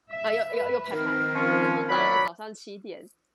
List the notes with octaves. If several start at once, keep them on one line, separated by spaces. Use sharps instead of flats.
E5
B4
D#3 C4 A#4
F3 C#4
F#3 D5 B5